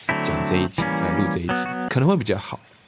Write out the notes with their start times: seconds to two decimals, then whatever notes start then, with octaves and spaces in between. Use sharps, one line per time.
0.09 D3 F#3 A3 C4 E4
0.78 E3 G3 A#3 C#4
1.49 F#3 B3
1.66 F#4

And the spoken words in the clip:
讲这一集，来录这一集，可能会比较好，